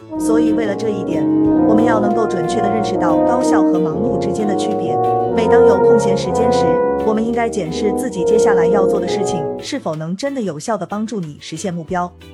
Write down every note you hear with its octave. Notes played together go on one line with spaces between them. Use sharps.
G#1 F#2 F3 D#4
B1 A#2 G#3 B3 C#4
F#2 C#3 G#3 D#4
A#1 A#2 F3 B3
B1 B2 A#3 F4
A#1 G#2 F#3 A#3
F2 F3 B3 D#4
F#2 D#3 A#3
F2 C#3 F3 A#3 F4
G#2 D#3 F#3 A#3
B1 A#2 F#3 B3 F#4
F2 F3 B3 A#4
C#2 C#3 F3
F2 C#3 F3 B3 B4
C#2 C#3 F#3
D#2 D#3 A#3
D#2 D#3 G#3 B3
G#1 F#2 F3 A#4
G#1 F#2 F3 A#3
B1 B2 F#3 B3 G#4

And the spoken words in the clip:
所以，为了这一点，我们要能够准确地认识到高效和忙碌之间的区别。每当有空闲时间时，我们应该检视自己接下来要做的事情是否能真的有效的帮助你实现目标。